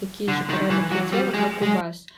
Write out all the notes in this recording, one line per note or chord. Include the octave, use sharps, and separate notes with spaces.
D3
D#3
E3
F#3
G3
G#3
G#3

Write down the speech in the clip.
такие же параметры тела, как у вас.